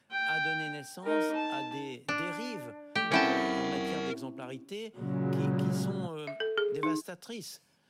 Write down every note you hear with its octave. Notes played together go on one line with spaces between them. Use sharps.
G5
D#4 A#4
A5
D4
A3 G4
C4 C#4 E4 A#4 F#5 G5 A5
A#2 C#3 F#3 G#3
E5
A4
G#4
D#4